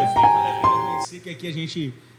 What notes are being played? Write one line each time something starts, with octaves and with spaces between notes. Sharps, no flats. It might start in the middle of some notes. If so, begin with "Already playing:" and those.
Already playing: G5
A#5
G#5
C6